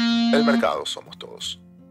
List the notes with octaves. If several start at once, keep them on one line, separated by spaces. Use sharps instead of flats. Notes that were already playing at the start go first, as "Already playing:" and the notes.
Already playing: A#3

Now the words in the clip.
El mercado somos todos.